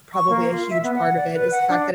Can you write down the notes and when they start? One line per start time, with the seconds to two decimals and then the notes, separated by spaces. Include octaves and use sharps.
0.14 C#6
0.30 A#3
0.51 F4
0.70 E5
0.83 B3
0.95 F#5
1.17 D5
1.33 B4
1.52 F#5
1.69 D4